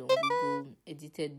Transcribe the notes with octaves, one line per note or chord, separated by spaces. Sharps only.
C5
E5
D6
B4